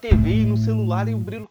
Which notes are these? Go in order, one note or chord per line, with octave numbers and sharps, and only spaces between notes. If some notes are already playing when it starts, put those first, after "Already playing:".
A2